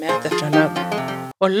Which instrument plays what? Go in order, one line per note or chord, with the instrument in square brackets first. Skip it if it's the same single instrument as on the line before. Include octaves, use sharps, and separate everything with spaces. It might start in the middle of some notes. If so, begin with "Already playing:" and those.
[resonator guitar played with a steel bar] A#2 G#4 C5
F3 F4 G#4
F3 D#4 G4
F2 C#4 F4
G#3
C3
G3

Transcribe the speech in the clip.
meter fra land, og